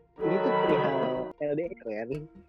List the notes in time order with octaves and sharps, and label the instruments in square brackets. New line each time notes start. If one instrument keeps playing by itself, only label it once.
[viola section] D#3 F#3 B5 [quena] A4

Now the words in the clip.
Ini tuh perihal LDR kan?